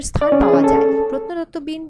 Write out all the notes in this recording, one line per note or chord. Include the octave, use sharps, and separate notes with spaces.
D5
C#4
G#4
C#4
A4